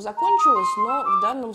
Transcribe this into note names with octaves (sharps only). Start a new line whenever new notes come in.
A#5
D#6
C6
E6
D6